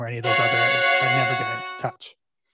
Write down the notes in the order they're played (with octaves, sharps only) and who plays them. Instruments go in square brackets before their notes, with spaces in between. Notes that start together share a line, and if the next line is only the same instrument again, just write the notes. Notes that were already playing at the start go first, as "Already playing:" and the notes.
[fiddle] F#4 [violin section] C#5 F5 C7 [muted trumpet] F#5